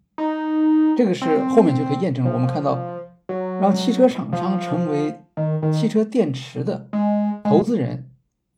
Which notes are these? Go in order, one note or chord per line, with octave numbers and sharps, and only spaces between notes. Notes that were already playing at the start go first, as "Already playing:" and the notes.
D#4
C4
F3
F#3
F3
D#3
D#3
G#3
G#3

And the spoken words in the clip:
这个是后面就可以验证。我们看到，让汽车厂商成为汽车电池的投资人